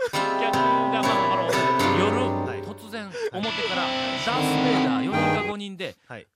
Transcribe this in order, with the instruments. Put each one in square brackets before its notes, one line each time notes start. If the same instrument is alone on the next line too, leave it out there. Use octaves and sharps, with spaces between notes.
[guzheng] G3 G#3 C4 F4 E5
C3 B3 C4
A#2 D4 E4 C#5
C3 B3 A4
G2 F#3 G#3 C4 F4
[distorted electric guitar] D4 E4
[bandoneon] C4
[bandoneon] D3 D#3 [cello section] C4
[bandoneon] G2 D#3 G5 [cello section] G#4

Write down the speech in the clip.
客が、まあまあまあまあ、夜、はい。突然、表から、はい。ダース・ベイダー4人か5人で、はい。